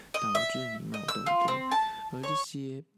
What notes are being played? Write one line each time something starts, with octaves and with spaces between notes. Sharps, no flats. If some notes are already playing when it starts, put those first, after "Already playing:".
D#5
E5
D#5
E6
F4
C4
A5
C#5